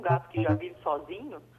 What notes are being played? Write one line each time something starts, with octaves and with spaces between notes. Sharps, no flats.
C3
A2
G#2